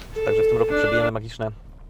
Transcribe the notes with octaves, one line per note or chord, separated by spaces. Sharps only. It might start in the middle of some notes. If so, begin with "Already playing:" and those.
A4
D4